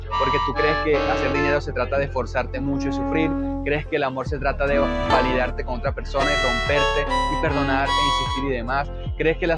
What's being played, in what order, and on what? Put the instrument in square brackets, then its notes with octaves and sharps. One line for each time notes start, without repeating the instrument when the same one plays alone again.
[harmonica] A#5 B5 D6
D3 D5 G#5
D3 D#3 C#4
F4 A4
[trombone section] C#4
[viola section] B3 E4 D5
[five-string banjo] A4 B4 C5
[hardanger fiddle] F#4 E5
A4 C#5
C4 B5
C#4 G#4
B5 C#6